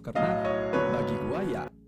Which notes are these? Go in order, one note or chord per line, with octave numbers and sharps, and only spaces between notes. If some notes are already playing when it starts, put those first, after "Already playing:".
B1 A2 F#3 D#5 F5
C#5 D#5
D#2 D3 F#3 B3 B4 C#5